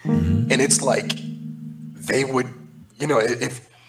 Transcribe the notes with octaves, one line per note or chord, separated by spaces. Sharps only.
D#3 G#3 A#3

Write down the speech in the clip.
Mm-hmm. And it's like they would, you know, if